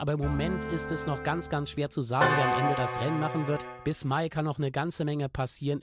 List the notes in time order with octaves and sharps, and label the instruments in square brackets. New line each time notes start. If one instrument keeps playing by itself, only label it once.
[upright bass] D2 [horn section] D3 C4 [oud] A3
[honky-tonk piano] B2 C5 F#5 F#6 A6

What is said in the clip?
Aber im Moment ist es noch ganz, ganz schwer zu sagen, wer am Ende das Rennen machen wird. Bis Mai kann noch eine ganze Menge passieren.